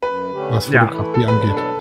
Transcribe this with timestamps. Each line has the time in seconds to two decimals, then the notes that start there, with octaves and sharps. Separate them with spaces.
0.03 F#2 B4
0.30 D3 A3 C#4 G4
0.59 A2
0.86 E3 A3 E4
1.14 E2 A4
1.28 B4
1.42 B2 F#3 A3 D4 B4
1.57 A4